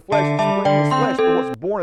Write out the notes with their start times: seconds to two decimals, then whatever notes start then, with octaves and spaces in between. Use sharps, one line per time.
0.12 D3 E5 A5
0.39 G3 E5 A5
0.65 D3 D5 G5
0.91 C4 G5 C6
1.19 C4 A4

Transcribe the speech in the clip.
flesh is, fle- is flesh, but what's born